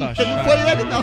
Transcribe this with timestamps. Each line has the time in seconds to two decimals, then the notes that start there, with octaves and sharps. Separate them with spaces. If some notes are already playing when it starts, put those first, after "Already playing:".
0.18 G#2 E5
0.50 A2
0.66 B2